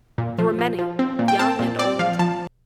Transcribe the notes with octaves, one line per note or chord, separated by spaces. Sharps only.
A#2
F3
F3
F3
C4
A#2
G5
C4 A5
A#2
C4 D5
F3 F5
F3 A5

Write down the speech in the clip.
There were many, young and old.